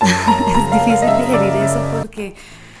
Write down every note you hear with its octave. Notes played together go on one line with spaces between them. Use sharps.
F#2 A5
A#3 A#5
C#3 A#5
F5
A#3
F5
D#5
C#3 E5
C#3 D5
C#3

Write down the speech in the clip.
es difícil digerir eso porque